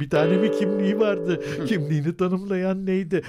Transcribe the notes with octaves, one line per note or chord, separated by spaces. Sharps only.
D4 G4 A4 B4 C#5 D5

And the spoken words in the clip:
Bir tane mi kimliği vardı? Kimliğini tanımlayan neydi?